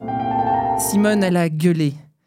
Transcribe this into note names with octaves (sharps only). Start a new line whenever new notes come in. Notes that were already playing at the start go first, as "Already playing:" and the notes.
Already playing: C2 A#2 A3 C4 E4 F5
G5
G5
A5
G5
A5
A#5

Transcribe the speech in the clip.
Simone, elle a gueulé.